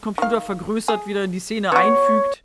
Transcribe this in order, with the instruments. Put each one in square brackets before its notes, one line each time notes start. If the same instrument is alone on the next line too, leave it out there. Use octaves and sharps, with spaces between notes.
[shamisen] D#3 F5
G#4
[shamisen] B3 F#4 [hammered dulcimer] C#5